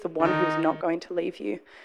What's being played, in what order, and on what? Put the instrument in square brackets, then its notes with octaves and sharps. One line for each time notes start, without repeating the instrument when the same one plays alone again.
[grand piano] D3
[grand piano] D#3 [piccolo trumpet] D#4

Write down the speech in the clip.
the one who is not going to leave you.